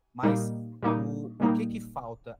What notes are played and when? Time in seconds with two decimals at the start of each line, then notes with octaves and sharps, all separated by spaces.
0.23 A#2 G3 A#3 D#4
0.83 A#2 G3 A#3 D#4
1.40 A#2 G3 A#3 D#4